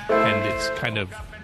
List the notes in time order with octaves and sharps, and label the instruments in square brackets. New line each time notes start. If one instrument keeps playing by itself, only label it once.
[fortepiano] A3 E4 [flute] C5